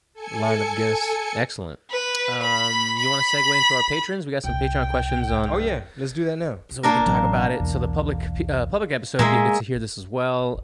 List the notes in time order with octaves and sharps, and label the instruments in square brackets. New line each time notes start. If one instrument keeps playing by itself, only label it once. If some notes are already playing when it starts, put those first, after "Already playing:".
[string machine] A4 G#5 C#7
[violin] B4
B5
B5
[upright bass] C2 A#2 [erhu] G5
[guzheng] A#3 D4 A#4
[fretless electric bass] A1 F#3 C4
B1 E2
[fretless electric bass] A#2 [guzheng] G#3 A#3 E5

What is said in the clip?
line up guests. excellent. Um, you want to segue into our patrons? We got some Patreon questions on. Oh uh, yeah, let's do that now. so we can talk about it. So the public uh, public episode you get to hear this as well.